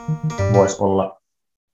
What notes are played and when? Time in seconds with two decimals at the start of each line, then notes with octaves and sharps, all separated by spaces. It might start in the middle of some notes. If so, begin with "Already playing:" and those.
Already playing: A#3
0.08 D#3
0.23 D#3
0.30 A#3
0.38 G2 G3
0.49 A#2
0.54 G3